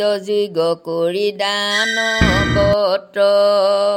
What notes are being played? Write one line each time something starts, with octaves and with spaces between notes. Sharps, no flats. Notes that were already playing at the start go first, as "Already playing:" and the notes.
G6 A#6 B6
A#1 D#2 B2